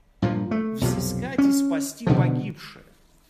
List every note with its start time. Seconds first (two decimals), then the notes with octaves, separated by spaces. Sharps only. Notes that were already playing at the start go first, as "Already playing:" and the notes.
0.22 G2 A#2 F3
0.51 A3
0.81 B1 F2 C3 F3
1.38 C#4
2.07 B2 D3 D#3 F3